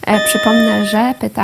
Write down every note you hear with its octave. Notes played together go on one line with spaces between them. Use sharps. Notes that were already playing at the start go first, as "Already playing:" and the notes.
D#5 A6